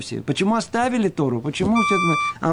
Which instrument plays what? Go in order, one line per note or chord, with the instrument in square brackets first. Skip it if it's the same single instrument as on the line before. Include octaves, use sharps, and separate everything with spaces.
[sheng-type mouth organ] D6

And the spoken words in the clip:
все? Почему оставили Тору? Почему все это? А